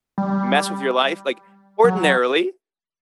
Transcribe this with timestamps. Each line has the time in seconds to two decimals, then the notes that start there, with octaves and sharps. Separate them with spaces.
0.18 G3
1.84 F#3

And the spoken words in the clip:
mess with your life, like ordinarily,